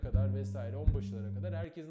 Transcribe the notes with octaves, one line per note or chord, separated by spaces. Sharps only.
A2
G2
A2
G2